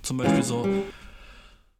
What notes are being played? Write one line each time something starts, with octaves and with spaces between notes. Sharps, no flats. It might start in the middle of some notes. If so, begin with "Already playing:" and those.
E3 G#3 C#4 F4
G3